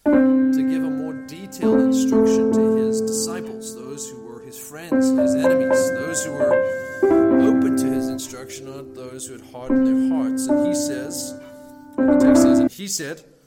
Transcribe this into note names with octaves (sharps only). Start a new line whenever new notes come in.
D4
C4
A3
C4
A3
A3
C4
D5
C5
C5
D5
C5
G4
E4
C4
C4
D4
C4
D4
C4
D4
E4